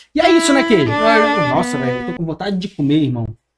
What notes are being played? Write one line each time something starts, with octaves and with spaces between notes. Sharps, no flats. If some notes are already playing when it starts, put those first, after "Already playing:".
E4
D4
B3